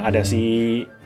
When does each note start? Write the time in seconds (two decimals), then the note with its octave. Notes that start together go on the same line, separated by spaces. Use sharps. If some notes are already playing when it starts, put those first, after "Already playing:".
Already playing: G3
0.08 G2
0.24 G2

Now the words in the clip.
ada si